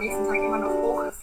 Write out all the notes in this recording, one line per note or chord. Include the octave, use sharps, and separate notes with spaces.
G3 D4 G4
G3 D4 G4
D4 F#4 A4 D5
D5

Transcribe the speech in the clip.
nächsten Tag immer noch hoch ist,